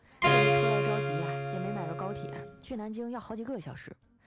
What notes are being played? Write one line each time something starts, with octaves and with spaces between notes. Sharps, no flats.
C#3 F4 C6